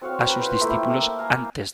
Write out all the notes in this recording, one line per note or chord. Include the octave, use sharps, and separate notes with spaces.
C4 F#4 C#5 F5
B4 A#5
F4 C5 B5
A3 A#3 E4 G5
A#3 A#4 E5
F5 G#5 A#5